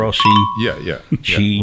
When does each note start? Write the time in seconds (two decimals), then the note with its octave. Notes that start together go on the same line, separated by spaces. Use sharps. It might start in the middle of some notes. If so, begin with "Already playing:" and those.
0.20 C#6
0.25 B5
0.31 C6
0.36 C#6